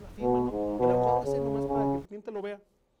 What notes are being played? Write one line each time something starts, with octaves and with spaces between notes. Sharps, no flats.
B2
G#2
B2
C#3
C#3